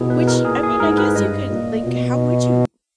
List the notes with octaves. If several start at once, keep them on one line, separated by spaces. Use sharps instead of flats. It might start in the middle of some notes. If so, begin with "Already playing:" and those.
Already playing: B2 E4 G#4
B4
A#4
A#2 G#4
G#4
G#2 A#4
B4
G2 D#5
A#2
B2